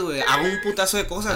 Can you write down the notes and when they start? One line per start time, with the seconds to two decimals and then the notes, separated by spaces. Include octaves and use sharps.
0.20 A#4
0.26 G#4
0.31 B5
0.37 G#4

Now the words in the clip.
güey, hago un putazo de cosas.